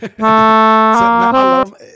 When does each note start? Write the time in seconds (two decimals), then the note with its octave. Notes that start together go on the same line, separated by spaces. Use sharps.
0.21 A3
0.95 A#3
1.33 C4